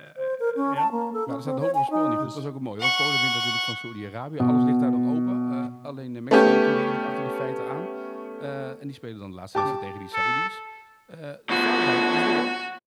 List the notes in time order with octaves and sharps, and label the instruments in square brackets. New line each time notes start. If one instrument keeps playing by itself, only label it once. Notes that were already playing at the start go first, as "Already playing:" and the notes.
[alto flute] C5
A#4
C#4
A5
A#3
A4
C#4
C4
C#5
G#5
D#4
[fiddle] F#5 C#6
[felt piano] B2
[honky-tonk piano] A3 B3 C#4 G4
[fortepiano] G4 A5 D6
[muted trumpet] A4
[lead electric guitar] B2 F3 [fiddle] F#4